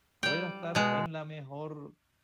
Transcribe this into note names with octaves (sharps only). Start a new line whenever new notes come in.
G3 G5
B2 G#3